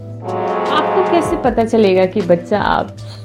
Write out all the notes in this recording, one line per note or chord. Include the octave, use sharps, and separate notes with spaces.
F2 F#3 G#3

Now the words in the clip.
आपको कैसे पता चलेगा कि बच्चा आप